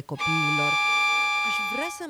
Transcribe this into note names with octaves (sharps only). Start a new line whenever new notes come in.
G#5 D6